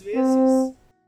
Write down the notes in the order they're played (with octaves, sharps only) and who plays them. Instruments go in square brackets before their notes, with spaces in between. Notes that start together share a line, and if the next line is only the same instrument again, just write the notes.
[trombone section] C4